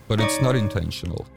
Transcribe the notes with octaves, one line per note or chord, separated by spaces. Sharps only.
D#4 C#5 D5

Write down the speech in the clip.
But it's not intentional.